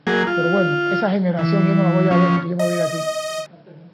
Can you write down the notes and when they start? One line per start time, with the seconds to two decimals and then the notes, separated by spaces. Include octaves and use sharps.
0.07 F#3 A#3 G#4
0.27 F4
1.39 E3
2.11 F3 C#4
2.59 D#5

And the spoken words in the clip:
Pero bueno, esa generación yo no la voy a ver porque yo me voy de aquí.